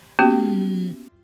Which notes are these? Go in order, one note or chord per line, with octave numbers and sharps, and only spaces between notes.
A#3 B3 C#4 F#4 G4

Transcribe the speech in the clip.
嗯，